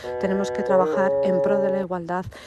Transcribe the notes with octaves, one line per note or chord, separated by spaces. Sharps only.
B2
C#3
D#3
C#3